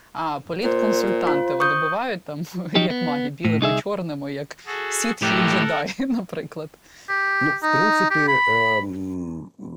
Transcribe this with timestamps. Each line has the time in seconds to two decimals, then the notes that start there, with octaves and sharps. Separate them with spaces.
0.64 A#2 C5
1.09 C5
1.27 F4
1.60 C#6 D#6 G6
2.75 F3 F#3 D#4 G4
2.90 B3
3.45 A2
3.61 C2 D#4 G#4 E5
4.66 F#4 G#4 A4
5.22 A2 G4 A4 A#4 F#5
7.09 G4
7.63 D#4
8.10 G4
8.28 B5